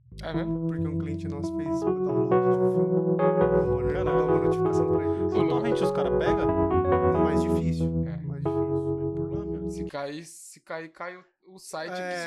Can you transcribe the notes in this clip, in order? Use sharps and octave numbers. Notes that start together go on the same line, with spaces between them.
G#1
E3 E4
E3
F#2
F#3
F#3
E2 E4
C#3 E4
G#4
F#3 F#4
B2 E4 G#4
F#3 F#4 B4
F#3
E3
E3
F#3 G#4 C#5
B1 F#4 B4
G#2
G#1
E3 F#4 B4
G#2 E4 G#4
E3 F#4
E4 G#4
F#2
F#4 B4
F#2 E4 G#4
F#3 F#4
F#4
C#3 E4 G#4
C#3 G#4 C#5
F#4 B4
F#3 G#4 C#5
B1 F#4 B4
G#1 E4 G#4
F#2 E4
E2 F#4
C#5
E2 F#4 B4
F#3 E4 G#4
E2
E3
E3
C#3
C#3
F#2 E4 G#4
C#3
G#1
E3
C#2
F#3